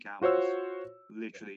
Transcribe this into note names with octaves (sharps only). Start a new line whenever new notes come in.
F4 F#4 C5 C#5 E6